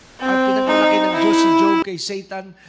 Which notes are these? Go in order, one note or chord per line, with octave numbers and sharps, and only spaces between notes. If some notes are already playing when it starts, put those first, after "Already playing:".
C4
D#4
E4